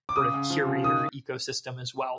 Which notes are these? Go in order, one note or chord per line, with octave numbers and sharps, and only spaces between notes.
D6
C#3 D#6
C#3
F3
C#3
D#3 D#6